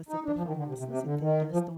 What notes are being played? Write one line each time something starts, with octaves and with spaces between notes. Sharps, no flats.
D#4
D4
F3
D#3
D3
C3
C3
C3
D3
D#3
F3